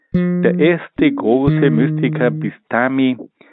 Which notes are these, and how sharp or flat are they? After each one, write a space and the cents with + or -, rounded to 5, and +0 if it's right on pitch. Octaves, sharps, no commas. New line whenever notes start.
F3 +30
C#4 +25
D#3 -5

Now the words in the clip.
Der erste große Mystiker Bistami